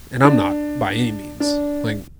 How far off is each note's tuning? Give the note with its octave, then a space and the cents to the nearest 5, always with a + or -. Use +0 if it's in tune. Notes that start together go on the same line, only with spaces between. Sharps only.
D4 +10
D4 -15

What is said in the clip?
and I'm not by any means. Like,